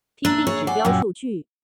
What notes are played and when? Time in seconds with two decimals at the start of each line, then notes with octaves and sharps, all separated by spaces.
0.25 A#3 D4 A#5 E6
0.47 G#4 C#5
0.67 D5 F#5 G#5
0.85 F#2 A#2 G5 D6 E6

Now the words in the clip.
PD） 指标数据，